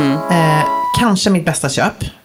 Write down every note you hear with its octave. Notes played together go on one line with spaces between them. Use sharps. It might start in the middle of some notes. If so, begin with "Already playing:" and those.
Already playing: G#3 C#4 E4
B5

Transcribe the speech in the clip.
Eh, kanske mitt bästa köp